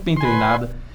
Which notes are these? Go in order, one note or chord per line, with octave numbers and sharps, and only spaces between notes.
B4 G#5 C6